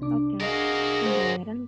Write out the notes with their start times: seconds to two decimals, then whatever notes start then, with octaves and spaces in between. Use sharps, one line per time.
0.01 C3 D4 D6
0.41 F#4 G#4 A#4 D#5 F5
1.06 C5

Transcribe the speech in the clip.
pada pembayaran